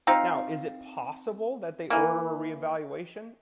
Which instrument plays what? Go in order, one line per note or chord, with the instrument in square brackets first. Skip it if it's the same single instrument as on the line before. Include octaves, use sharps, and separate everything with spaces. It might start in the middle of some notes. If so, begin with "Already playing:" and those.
[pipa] C4 D#4 F4 F5
E3 A#3